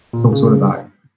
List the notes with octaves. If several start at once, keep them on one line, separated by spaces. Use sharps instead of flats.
A#2
C#3